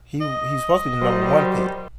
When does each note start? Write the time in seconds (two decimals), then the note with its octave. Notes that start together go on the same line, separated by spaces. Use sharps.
0.21 D#5
1.02 D#3 F#3 G3 C5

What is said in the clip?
he he was supposed to be the number one pick